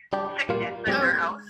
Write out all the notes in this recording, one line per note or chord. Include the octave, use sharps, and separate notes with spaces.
G3 D4 G4
A#2 G3 A#3 F4
A2 G3 C4 G4